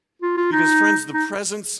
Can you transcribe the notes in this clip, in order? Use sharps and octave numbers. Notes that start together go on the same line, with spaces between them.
F4
F4
D#4
D#4